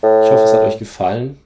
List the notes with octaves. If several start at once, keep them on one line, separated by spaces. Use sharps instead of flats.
A2